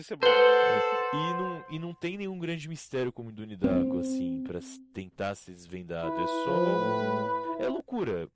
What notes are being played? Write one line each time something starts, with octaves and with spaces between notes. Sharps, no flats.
A4 B4 C5 F#5 G7
C4
E4 B4
F3
A2
E4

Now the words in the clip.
isso é bom. É. E, não, e não tem nenhum grande mistério como do Nidaco, assim, para tentar ser desvendado. É só um. É loucura.